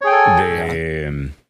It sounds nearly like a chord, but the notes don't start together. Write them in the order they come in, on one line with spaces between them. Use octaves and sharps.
C#5 G#4 G5 G#5 A4